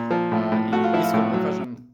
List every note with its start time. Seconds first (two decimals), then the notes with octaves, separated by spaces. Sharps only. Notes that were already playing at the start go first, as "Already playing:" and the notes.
Already playing: A#2
0.11 F3
0.32 A2
0.52 A2
0.72 A3 F#4
0.84 F4
0.93 F3 E4
1.04 F4
1.14 A2
1.34 F#3